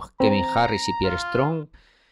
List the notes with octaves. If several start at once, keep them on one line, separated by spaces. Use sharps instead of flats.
C4 A#5
F4